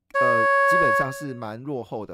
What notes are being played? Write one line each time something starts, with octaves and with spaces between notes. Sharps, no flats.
C#5